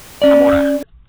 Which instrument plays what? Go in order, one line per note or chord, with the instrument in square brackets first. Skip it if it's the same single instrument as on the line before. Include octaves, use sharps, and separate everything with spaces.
[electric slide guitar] C#4 D5